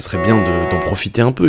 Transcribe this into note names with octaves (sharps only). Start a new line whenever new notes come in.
E3 F#3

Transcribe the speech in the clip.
serait bien d'en profiter un peu.